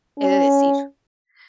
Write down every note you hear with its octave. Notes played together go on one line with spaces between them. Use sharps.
C#4